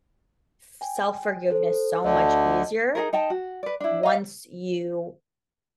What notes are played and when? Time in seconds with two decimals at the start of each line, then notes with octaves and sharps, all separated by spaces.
0.81 G5 G#5
1.50 A4 C5
2.04 D2 D3 D#5 A5
2.95 D#4 G#4 A#4
3.13 D#4 D#5 G5 A5
3.30 F#4
3.63 B4 D5
3.80 D4 E4
4.03 D#5 F5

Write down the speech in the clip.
self forgiveness so much easier once you